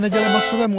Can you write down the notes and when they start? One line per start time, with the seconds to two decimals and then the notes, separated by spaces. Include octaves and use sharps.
0.12 A3 C4 E5
0.25 F#5
0.38 E5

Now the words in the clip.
neděle masovému